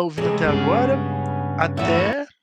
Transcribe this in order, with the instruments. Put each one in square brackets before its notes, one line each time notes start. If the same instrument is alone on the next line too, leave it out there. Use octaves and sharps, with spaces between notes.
[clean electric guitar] C3 E3 [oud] G#3
[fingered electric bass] G2 [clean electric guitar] C#3 G#4 [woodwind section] B3 C#4
[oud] E2 E5 [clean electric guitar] A3 B3 F#4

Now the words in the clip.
ouvindo até agora. Até